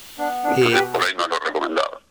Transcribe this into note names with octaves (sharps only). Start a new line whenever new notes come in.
B3 D4
D4
B2
G4 B4